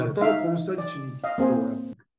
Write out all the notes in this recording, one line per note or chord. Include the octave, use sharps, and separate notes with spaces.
D#4 E5 F5
D5
D#5 F5
A#3 C4 G#4 C5